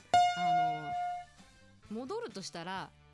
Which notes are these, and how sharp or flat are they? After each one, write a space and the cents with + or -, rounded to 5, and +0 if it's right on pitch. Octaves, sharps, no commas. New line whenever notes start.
F5 +30